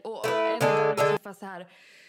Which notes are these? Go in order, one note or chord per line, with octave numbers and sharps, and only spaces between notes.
A3 E4 B4
D3 G#3 D4 A4
D3 G#3 D4 A4